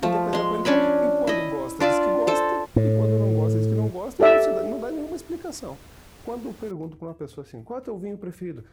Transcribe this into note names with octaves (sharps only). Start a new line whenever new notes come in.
F3 A3
G#3 C6
C#4 D4 G#5 B5
E4 D#5
D4 F4 D5 E5
A4 C5
A2
G4 A4 D5 E5